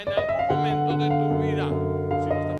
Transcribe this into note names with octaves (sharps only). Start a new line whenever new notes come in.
D5
D#5
E5
F5
D3 F#5
F#5
D3 F#5
F5
F#2
F#2
D3 F5
D#5